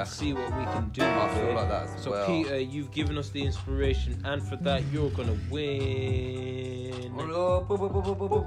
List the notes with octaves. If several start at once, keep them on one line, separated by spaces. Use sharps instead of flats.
G2
G4 B4 F#5 A#5
A3 D#4 A4
D#3 F#3 D#4 F#4 C5 F#5
D3 F3 F#3 E4 A#4
C2
F#2
G2
F3
C#3
F2
A2